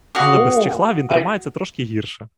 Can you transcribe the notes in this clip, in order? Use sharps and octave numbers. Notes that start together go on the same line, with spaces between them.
F#4 F5 D#6